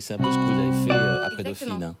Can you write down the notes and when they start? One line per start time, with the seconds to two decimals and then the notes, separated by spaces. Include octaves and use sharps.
0.20 C2 C4 F#4 B5
0.90 F#4 D5 F#6